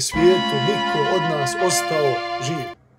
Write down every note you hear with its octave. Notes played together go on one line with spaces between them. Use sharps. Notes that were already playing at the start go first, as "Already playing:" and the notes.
G#3 A3 C#4 F4 B5
D5 F5 C6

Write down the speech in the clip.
svijetu niko od nas ostao živ.